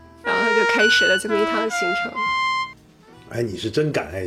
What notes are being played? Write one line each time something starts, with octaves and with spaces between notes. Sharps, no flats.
A#4
F#6
E4
F5
C6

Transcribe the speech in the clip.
然后就开始了这么一趟行程。哎，你是真敢哎！